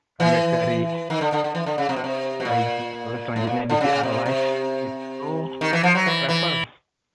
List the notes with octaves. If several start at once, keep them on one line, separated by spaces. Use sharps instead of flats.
E3
D#3
D3
D3
D3
E3
D3
C#3
C3
B2
C3
B2
A#2
A2
A#2
D3
C#3
C3
C3
D#3
E3
F3
F#3
E3
E3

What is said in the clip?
comeback dari YG. Lalu selanjutnya di PR Live itu rapper.